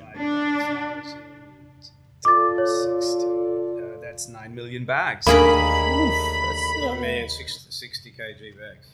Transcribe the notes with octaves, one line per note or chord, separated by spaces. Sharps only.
D4
F4 A4 D5 D6 A6
C#5
D#2 D3 A3 A#3 G#4 A#4 B5